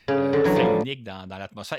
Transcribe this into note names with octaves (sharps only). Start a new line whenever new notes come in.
C#3
D3
E3 F#3
F3 G3